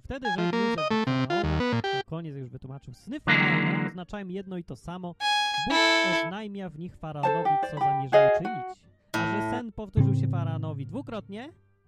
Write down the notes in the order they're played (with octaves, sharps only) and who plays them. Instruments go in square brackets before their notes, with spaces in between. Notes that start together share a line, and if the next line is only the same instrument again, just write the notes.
[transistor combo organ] G#5
F3
A#3
D#5
A3
C3
F4
D#2
B3
A#2
G4
[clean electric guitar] D3 E3 F#3 G#3 A#3
[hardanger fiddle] G#5
E4 A4
[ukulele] A4 C5 A5
G4
C5 D5
G4 B5
F#4 G#4 D#5 F5
F#4
[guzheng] A2
[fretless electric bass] A2 C#3 C4